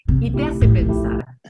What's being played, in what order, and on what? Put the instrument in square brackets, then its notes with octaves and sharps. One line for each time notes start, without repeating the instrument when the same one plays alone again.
[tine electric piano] A#1 [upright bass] C3
[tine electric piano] A#2 A3 E4 G4
[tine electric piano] A#1 [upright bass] A2
[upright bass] A2
[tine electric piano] A#2 A3 E4 G4